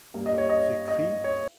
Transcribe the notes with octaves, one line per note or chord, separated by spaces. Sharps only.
G2 G3 A#3
D#5
C#5
D#5
D#5
C#5